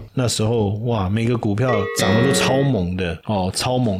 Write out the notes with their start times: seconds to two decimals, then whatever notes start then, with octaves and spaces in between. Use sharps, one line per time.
1.68 G#4 A#4
1.99 F2 A2 F#3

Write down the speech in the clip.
那时候哇，每个股票。涨得都超猛的哦，超猛！